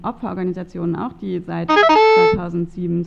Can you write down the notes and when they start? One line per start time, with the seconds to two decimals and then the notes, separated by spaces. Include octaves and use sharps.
1.70 D#4
1.76 G#4
1.83 E5
1.89 D#4
1.96 A4